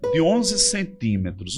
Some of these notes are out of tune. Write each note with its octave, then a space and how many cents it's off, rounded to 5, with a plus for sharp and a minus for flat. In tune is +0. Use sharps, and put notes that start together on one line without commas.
B4 -20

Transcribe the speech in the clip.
de 11 centímetros,